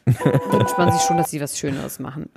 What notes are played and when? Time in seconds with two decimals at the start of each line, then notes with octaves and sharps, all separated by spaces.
0.21 B4
0.50 B4
0.66 G5
1.00 G5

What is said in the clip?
wünscht man sich schon, dass sie was Schöneres machen.